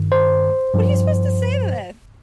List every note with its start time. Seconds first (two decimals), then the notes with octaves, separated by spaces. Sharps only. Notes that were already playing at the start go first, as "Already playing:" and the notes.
Already playing: G2 D#3
0.12 C5
0.73 G2 F3